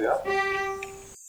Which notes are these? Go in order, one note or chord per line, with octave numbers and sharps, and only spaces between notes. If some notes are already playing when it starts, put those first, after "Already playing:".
G4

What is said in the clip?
Ja?